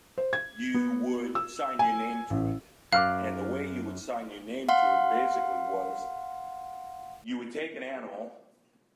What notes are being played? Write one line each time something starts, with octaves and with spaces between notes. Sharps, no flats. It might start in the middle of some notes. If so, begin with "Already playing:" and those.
C5
G#6
B3
E6
G#5
A1
F#2 F5 D6 F6 F#6
F5 F#5 C6